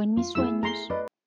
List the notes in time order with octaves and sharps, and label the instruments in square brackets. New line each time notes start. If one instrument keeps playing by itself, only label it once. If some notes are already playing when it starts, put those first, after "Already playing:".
[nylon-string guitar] F4
[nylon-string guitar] A3 B3 G#4 [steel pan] E4 E6
[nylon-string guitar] G#4 [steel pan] A#5 C6
[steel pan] B4 D5 [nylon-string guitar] D#5